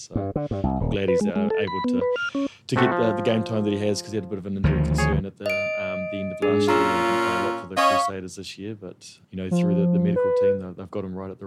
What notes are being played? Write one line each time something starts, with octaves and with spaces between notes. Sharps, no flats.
G2
D3
G2
C2
D#1
B4
G#3
G#3
A4
B5
B3
B4
F6
C#4
C3 A3 F#4
F3
D2 D#3 F3
G#4 C#5
D#5 D7
D4 G#4
A#2 C#4 F4 A#5 E6
C#4 C#5 D#5 F5 C#6
F3
B4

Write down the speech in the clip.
So I'm glad he's uh, able to to get the, the game time that he has because he had a bit of an injury concern at the um, the end of last Mm. year and didn't play a lot for the Crusaders this year. But you know, through the, the medical team, they've, they've got him right at the